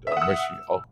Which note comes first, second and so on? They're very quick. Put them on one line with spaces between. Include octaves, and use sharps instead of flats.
E5 D#6 F#5 E6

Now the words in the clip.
Da möchte ich auch